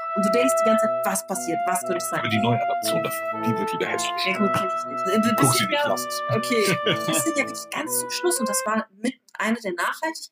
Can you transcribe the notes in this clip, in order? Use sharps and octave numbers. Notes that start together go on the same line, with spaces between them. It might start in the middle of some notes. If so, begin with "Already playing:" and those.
Already playing: E5
B2
B2
B2 F5
B2 E5
B2 F5
A2 E3 E5
A2 E3 A4
A2 E3 F4
B2 E5
B2 E5
A2 E3
B2 D5
B2
A2 E3
A2 E3
B2 B4
C5